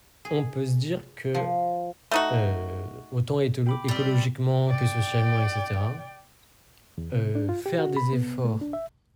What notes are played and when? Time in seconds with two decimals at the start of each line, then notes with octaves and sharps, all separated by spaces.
0.25 G#4
1.34 F3
2.11 A3 D#4 F#4
3.67 G5 B5 D6
3.88 G3 C4
4.68 D5 G5
6.98 E2
7.12 C3
7.35 D4
7.49 F4
7.66 G4
7.79 F#4
7.97 B5
8.13 B3
8.45 A3
8.61 D4
8.73 E5